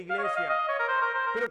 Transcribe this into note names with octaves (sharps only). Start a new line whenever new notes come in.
F5
C#5
D#5
F5
D#5
C#5
A#4
C5
A#4
C5
A#4